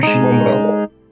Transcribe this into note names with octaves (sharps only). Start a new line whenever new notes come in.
G#3 D#4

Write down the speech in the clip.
siwą brodą.